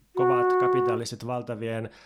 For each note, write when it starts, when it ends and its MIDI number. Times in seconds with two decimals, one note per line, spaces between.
0.15 0.93 66